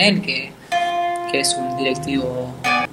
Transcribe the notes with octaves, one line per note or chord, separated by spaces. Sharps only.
F4
B3 D5 G#5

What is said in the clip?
él, que, que es un directivo